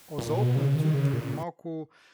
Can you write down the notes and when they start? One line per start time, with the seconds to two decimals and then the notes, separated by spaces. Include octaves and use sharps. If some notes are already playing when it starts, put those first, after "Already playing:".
0.18 A#2
0.37 B2
0.56 C#3
0.75 D#3
0.94 C#3
1.13 A#2